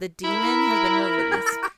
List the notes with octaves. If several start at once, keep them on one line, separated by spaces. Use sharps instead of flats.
E4 A#4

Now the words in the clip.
the demon has been released